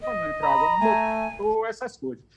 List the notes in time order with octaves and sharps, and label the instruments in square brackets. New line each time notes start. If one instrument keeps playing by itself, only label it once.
[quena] D#5
[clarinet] A#5 [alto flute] B5
[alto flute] A3 [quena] G#5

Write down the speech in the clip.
para não entrar água no motor, essas coisas.